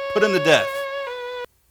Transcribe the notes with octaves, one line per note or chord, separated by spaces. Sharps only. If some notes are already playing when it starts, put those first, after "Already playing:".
Already playing: C#5
B4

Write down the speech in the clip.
Put him to death.